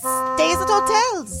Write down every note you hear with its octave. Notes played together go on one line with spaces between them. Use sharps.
C4